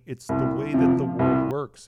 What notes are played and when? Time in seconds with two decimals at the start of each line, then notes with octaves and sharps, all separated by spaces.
0.29 C2
0.74 C3 F3
1.19 C2